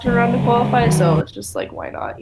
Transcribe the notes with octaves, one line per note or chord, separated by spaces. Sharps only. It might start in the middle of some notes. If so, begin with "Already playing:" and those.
C#3 F#3 A#3
C#3
E3 G#3
C#3
E2 D#3 F#3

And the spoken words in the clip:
to run to qualify. So it's just like why not?